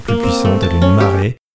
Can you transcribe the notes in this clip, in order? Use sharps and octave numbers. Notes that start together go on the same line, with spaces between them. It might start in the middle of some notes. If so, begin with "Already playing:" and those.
A#3
C4
A3
A5
C#4
G4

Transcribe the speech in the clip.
plus puissante, elle est une marée,